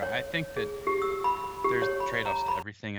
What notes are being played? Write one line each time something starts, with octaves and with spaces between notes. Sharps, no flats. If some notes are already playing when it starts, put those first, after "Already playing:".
C#5
G#4
G4
E6
B5
G4
C#5
B5
A#5
B5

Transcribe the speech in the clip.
I think that there's trade-offs to everything.